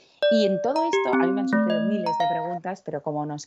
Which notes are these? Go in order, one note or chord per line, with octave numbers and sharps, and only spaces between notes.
D5
A#5
G4
C4
A3
D#5
A#5
F5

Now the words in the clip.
Y en todo esto, a mí me han surgido miles de preguntas, pero como nos